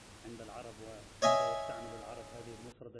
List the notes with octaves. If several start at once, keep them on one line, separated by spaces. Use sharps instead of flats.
C#5 D#5 E5 G#5